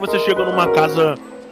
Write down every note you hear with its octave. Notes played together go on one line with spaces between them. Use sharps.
G#3 A#4
B4
C#4 F#4
A#4